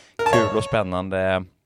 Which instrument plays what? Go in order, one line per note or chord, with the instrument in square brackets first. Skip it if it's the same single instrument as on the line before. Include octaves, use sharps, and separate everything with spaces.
[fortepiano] A#4
A5
C#5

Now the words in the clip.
kul och spännande